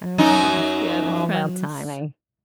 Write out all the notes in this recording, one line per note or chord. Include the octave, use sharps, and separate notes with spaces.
F#2 F#3 D#4